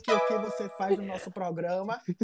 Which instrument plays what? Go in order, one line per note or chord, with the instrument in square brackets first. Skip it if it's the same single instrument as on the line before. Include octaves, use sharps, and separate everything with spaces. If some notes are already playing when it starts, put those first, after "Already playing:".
[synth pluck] B4 D#5 E5 G#5 D6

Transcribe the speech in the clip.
Fiuk, o que você faz no nosso programa?